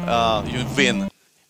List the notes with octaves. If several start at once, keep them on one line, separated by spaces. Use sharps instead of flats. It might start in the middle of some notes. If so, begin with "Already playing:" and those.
Already playing: F3
F2
D2
C3
G3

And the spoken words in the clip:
uh, win.